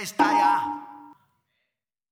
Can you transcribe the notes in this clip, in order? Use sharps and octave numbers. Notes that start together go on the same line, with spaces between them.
D4 G#5 A#5